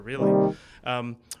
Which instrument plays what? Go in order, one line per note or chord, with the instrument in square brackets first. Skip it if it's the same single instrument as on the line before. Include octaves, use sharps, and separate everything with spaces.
[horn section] C3 D#3 G3 A#3